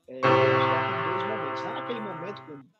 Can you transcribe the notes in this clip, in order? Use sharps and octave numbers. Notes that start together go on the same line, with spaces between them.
A2 C3 C5 C#6